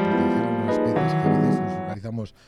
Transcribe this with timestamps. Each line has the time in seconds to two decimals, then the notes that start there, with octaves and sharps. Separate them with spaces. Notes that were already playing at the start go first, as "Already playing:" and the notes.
Already playing: F3 G3 G#3
0.11 B3 E4
0.40 A#3
0.68 D#4 G#4 B4 D#5
0.96 D#3 E3 F#3
1.24 G3 B3 D#4 G#4
1.53 F#3